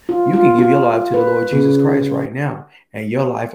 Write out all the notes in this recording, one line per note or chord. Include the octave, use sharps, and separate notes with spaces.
F4
F4
F4
B4
C#3